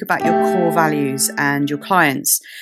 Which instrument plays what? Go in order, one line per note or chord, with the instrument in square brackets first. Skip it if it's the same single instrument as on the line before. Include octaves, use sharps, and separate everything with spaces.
[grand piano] A3 G4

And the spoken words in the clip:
about your core values and your clients,